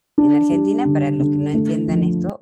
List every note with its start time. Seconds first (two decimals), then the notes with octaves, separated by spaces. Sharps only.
0.18 D4
0.51 G3
0.85 D3
1.20 D3
1.53 A3
1.88 F3